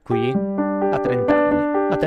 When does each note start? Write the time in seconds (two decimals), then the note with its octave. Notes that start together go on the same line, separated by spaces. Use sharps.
0.11 G4
0.35 G3
0.58 D4
0.81 G4
1.05 B3
1.28 D4
1.51 D4
1.74 G4